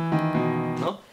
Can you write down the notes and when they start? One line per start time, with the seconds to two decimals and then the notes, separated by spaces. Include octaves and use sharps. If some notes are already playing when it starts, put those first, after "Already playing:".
Already playing: E3
0.12 D#3
0.35 B2